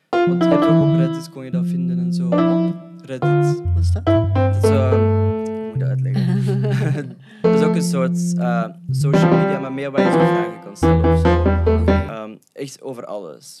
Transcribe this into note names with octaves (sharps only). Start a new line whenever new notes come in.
F4
F3
E4
D4
E4
E3
D3
E3
F3
D4
E4
D3 F4
F2
G2 E4
A2
G2
C4
A3
A3
C3
F3 A3
C3
D3
E3 G3
F3
G3
G3
F3
E3
F3
E2 E3
E3
F3
G3
A3
G3